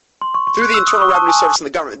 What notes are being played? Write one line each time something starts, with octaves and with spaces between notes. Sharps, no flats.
C6
C#6
C#6
F#6
E6
D#6
C#6
A5
G#5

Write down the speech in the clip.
through the Internal Revenue Service and the government.